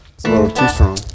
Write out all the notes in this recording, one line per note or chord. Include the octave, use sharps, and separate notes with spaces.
E3 A3
B3 D4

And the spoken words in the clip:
it's a little too strong.